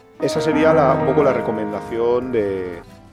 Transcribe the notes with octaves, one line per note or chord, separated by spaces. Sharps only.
D#4
A#3
F2
D#3
D#4
A#3
G#3